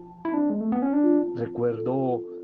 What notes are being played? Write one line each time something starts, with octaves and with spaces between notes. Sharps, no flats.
E4
D4
G#3
A3
B3
C#4
D4